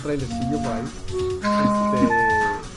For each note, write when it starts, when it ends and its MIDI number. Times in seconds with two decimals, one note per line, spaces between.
0.24 0.90 58
1.09 1.36 66
1.42 2.10 56
2.10 2.57 81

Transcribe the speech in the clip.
trailercillo por ahí. Este,